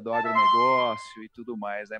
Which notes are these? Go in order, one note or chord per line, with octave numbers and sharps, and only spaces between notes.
A5
E5
C6